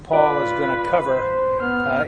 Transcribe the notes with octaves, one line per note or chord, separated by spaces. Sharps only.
F4 B4 D5
C5
B3 F6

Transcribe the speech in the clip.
Paul is going to cover uh,